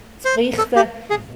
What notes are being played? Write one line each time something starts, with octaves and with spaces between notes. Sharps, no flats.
C5
A4
G4
G#4